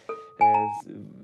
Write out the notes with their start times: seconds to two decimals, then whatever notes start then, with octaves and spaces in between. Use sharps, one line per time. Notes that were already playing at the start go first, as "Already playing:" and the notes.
0.09 A4
0.41 G#5
0.54 A#5